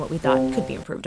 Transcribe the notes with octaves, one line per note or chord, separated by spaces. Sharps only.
C3